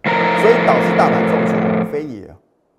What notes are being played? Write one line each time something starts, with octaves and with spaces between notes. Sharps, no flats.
A2 F3 A4 A#4 A#5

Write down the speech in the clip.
所以导致大盘重挫？非也，